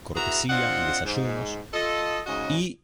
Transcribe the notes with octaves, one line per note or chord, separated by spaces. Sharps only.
B3 E4 F#4 G#4 E5 A#5
C4 D4 F4 D#5 F#5
G#2
F4 A4 D#5
G#2 C#3 C#4 F#4 D#5